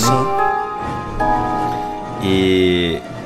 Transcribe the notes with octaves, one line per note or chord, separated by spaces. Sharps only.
G4 D5 C6 E6
G#4 D#6
B3 D#4 G#5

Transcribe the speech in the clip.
Sim. E